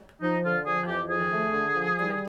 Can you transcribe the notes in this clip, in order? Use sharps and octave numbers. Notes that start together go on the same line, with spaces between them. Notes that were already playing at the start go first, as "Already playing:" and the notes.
F3 D#4
D3 F4
F3 G#4
F2 G4
F3 G#4
A3
D3
F3
G3